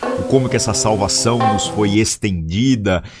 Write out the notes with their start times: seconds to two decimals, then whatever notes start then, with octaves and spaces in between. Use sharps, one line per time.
0.03 B3 C4
0.26 C4
0.49 C3
0.71 C3
0.95 C4
1.18 C3
1.40 B3 C4
1.64 E2